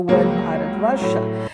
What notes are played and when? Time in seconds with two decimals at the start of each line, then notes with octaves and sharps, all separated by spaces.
0.08 C#2 C#3 F#3 A#3 C#4
1.00 A2 F#3 A3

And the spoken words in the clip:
word Bharat Varsha,